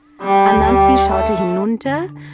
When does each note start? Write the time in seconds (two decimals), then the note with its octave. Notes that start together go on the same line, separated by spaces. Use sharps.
0.21 G3
0.65 G3
1.10 A3